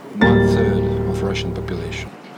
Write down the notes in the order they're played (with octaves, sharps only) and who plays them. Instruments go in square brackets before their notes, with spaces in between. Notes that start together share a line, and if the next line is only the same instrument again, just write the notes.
[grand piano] D1 G3 A#3 A6